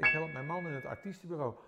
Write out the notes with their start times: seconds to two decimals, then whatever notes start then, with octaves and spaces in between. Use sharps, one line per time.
0.03 G#6 C#7 E7